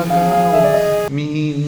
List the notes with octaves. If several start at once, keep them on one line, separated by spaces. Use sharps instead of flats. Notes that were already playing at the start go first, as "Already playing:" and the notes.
G#4 F5
F5
E5
D5
D#5